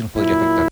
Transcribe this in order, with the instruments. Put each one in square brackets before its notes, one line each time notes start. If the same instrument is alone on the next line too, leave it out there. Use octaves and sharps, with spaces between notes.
[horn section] A#2 F#3 E4